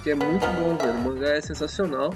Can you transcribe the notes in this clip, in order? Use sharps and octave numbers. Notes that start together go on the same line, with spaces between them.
B3
F3 B3 D#4
A#3 E5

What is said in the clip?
que é muito bom, velho. O mangá é sensacional.